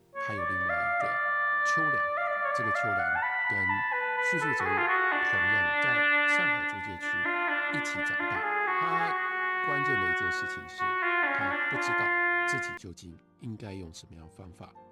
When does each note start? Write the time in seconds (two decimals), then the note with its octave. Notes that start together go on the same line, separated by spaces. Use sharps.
0.15 C#5
0.38 D5
0.70 F5
1.01 D5
2.18 F5
2.28 D5
2.45 C#5
2.51 D5
2.75 F5
2.99 F#5
3.16 A5
3.22 B5
3.46 B5
3.70 A5
3.93 B4
4.17 B4
4.41 A4
4.60 F#4
4.65 G#4
4.78 F4
4.88 F#4
5.12 D4
7.01 D4
7.25 F4
7.48 D4
7.72 D4
7.96 D4
8.20 F4
8.36 A4
8.44 G#4
8.67 F#4
8.91 F#4
8.99 G#4
9.08 F#4
10.79 F#4
11.03 F4
11.23 D4
11.27 C#4
11.40 C#4
11.52 D4
11.75 F4